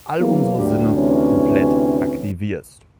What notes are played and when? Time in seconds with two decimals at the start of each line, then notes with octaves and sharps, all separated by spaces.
0.19 E2 F#3 A#3
0.58 D2 G2 G4
0.95 C3 E3 C#4